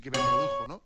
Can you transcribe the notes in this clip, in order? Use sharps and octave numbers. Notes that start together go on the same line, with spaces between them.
C#5